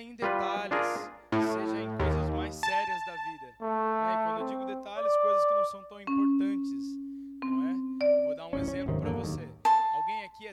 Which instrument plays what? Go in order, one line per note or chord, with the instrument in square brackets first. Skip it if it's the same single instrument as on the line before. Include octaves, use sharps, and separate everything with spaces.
[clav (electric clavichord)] G3 F4 B4
D4 F4 G#4 A#4
[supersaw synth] A2
D#2
A5
[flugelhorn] A3
C4
D5
[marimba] C#4
C4
D5
[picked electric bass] D1 A1 C#4
C#4
D1 G#1 C3 D#3
E2 G2 D3 A#3
D1 D#2
[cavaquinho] A5 C6